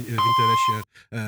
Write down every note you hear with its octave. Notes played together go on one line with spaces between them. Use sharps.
C6